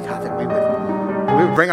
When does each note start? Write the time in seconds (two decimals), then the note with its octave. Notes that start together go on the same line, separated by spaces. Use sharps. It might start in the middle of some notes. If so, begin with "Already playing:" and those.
Already playing: A#1 F3 G#3
0.11 A#1
0.30 A#1
0.50 G3 D#5
0.69 G2
0.89 D#4
1.09 G3
1.28 C3 G#4